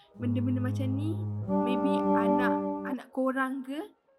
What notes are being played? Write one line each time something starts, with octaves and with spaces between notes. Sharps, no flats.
G#2
G3 D4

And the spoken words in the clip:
benda-benda macam ni maybe anak anak korang ke